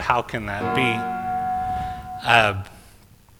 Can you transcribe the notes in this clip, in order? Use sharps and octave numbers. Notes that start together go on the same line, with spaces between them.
F#2 A#2 F#5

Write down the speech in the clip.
How can that be? Uh,